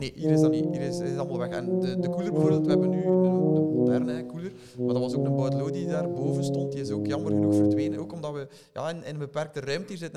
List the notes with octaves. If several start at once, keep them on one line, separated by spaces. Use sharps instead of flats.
D#3
F3
F3
F#3
F3
D#3
F#3
F#3
D#3
B2
B2
C#3
F3
C#3
G#2
G#2